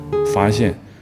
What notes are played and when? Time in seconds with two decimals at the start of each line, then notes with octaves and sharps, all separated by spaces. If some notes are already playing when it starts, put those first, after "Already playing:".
Already playing: D#2 D3
0.13 G#4
0.36 D#2 D3